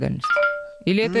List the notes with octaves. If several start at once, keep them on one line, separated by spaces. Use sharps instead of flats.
D#6
F6
D5
F6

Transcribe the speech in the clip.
дальности? Или это